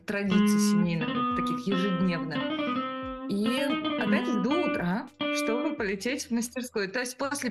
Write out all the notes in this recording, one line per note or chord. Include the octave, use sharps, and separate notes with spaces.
G#3
B3
C4
B3
C4
C4
D4
D#4
D4
B3
C4
C4
D4
D#4
D#4
D4
B3
G#3
B3
D4
D4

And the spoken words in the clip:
традиций семейных, вот таких ежедневных. И опять жду утра, чтобы полететь в мастерскую. То есть после